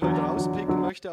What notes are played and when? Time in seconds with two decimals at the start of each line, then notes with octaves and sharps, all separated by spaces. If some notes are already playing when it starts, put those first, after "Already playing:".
0.02 E2 D3 F#3
0.35 E2 D3 F#3
0.68 D3 F#3